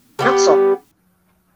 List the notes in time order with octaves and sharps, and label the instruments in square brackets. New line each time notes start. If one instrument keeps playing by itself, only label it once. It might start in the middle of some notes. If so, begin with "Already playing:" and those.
[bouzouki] G3 B3 G4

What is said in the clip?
na co?